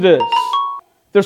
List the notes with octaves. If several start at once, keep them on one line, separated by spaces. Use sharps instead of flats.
A#5
A#5
B5
C#6